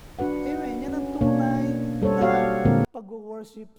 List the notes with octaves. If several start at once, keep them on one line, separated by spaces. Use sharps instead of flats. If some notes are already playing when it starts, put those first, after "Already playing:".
D4 F#4 B4 F#5
C#4
B2 A#3 D4 C#5
G3 A4 C5 C#5
F#4 G4 C#5 F5 F#5
A#2 D3 G#3 A#3 C4 A#4